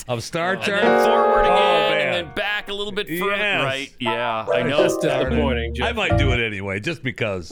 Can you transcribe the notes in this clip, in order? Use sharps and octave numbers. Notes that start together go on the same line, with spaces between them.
A#3 F#4 G#4 C5 D5
E5 A5 B5 E6
A#4 B4 D5 E5 G6
E4 F#4 G4 C5 D5 D#5
D2 A#3
A1 F2 E4 D5 F5 A#6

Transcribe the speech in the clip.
star, of star and charts? then forward Oh, again, man. and then back a little bit further. Yes. Right? Yeah, I know. just- darn it. I might do it anyway, just because.